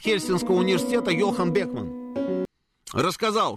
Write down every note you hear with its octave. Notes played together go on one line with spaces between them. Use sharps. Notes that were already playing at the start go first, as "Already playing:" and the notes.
D#4
B3
A#3
B3
C#4
B3
A#3
B3
C#4
F#3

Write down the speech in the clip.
Хельсинского университета Йохан Бекман рассказал,